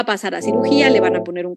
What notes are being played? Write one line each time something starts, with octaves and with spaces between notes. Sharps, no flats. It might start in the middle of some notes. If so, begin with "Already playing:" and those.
A2 F#3 A3 C4 A4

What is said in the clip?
a pasar a cirugía, le van a poner un